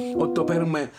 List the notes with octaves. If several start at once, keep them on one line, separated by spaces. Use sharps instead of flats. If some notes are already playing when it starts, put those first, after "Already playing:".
Already playing: B3
F4
D#4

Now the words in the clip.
Ότι το παίρνουμε